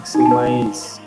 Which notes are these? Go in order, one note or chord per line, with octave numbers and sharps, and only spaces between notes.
D#4
G#5
A5
B4